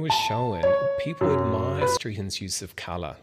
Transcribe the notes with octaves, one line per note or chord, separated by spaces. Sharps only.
A5
C#5
F#2
B4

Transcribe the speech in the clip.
was shown, people admire Streeton's use of colour.